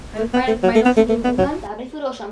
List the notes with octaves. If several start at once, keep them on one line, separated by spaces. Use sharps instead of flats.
A3
B3
A3
F#3
A3
B3
A3
A3
B3
F#3